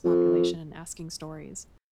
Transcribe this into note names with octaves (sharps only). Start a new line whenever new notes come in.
F2